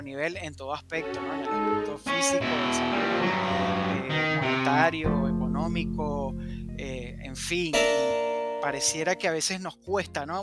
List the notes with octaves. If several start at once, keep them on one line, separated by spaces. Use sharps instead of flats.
C#4 F#4 A4
G#3 D#4 A4
C#4 C#5
B2 E4
A#2 G3
G2 F#3
D#3
C3
F#1 F3 A3
A#3 D4 A#4 E5 A#5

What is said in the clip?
nivel en todo aspecto, ¿no? en el aspecto físico, de salud, eh, monetario, económico, eh, en fin. Y pareciera que a veces nos cuesta ¿no?